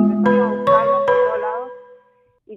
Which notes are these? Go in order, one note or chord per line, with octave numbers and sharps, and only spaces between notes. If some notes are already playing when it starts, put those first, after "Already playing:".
Already playing: G#3 B3 F4
B4 B5
C#5 C#6
B4 B5